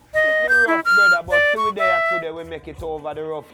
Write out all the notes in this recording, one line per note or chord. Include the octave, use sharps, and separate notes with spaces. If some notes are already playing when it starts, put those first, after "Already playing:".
D#5
G6
E4
F6
D5
C#6
E5